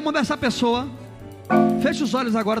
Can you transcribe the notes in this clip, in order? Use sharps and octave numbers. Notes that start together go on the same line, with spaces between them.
E3 A3 C4 F4 D#5 F5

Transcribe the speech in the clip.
mão dessa pessoa, feche os olhos agora,